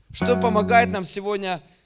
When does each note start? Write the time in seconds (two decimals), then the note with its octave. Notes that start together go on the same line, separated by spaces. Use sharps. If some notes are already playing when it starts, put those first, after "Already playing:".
0.22 F#2 F#3